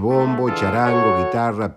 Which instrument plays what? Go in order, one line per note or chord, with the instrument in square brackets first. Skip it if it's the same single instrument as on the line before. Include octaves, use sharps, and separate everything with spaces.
[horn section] G#2 A3
D3 E3 F4 G#4 A4
F#4 A4 C#5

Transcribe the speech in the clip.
bombo, charango, guitarra,